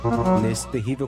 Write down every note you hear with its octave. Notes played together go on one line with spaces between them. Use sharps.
A#2
A#3
A#2
F#3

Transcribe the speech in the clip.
nesse terrível